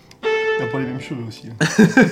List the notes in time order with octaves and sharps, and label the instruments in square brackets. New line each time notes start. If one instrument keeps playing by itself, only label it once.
[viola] A4